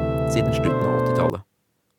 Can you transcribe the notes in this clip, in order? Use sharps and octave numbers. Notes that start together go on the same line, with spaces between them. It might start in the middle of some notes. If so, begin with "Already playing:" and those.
Already playing: D2 C3 E3 A3 E5
B2 A3 D4 C5